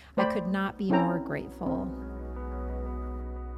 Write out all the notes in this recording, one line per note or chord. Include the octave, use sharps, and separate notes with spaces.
A3 C5 D5 G5 B5
C4 C#4 E4 A4 G5 A#5
C4